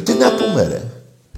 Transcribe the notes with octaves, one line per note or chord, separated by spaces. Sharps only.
C3
A3
A3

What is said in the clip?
Τι να πούμε ρε;